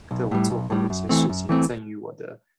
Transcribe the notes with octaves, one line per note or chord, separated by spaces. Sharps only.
B1
A2 G3
B1
A2 G3
F#2
E3 A3 C4
F#2
E3 A3 C4